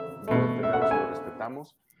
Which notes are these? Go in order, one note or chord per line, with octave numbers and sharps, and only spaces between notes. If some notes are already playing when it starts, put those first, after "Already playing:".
Already playing: E5
B2 A3
E5
F#5
E5
G#5